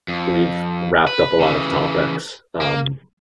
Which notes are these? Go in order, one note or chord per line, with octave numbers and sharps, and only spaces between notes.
F2
B4
C#3 E3
A#3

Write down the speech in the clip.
we've wrapped up a lot of topics. Um